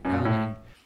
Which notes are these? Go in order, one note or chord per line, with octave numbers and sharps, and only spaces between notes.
F#2
A#2
B2
A2